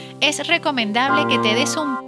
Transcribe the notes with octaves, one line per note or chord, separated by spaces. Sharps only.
A#2 G4 F5 C6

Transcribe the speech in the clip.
es recomendable que te des un